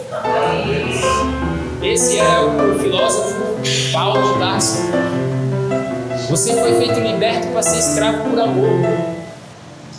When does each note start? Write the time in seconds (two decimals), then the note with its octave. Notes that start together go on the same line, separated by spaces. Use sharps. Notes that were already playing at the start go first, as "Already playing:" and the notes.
0.24 B3 A4 A5
0.44 E2
0.63 E2
0.83 B2
1.02 A3 C5 C6
1.22 C4
1.42 E2
1.61 B2
1.81 F3
2.00 B3
2.20 E2 C5 C6
2.39 D3
2.58 C4 D5 D6
2.78 B2
2.98 B2 C5 C6
3.17 G3
3.37 B3
3.56 C3
3.76 C3
3.95 G3
4.15 C4 C5 C6
4.34 A2
4.54 A2
4.74 F3
4.93 C4 D5
5.12 C3
5.31 C3
5.51 G3
5.71 C4 E5
5.90 B2
6.10 B2 E5
6.29 G3
6.49 C4 F5
6.57 E5
6.65 F4 F5
6.68 A2
6.88 A2 E5
7.08 G3
7.27 F3
7.47 B3
7.66 E2 E5
7.86 D3
8.05 A3
8.25 C4
8.45 C3
8.64 F3
8.83 E3 E5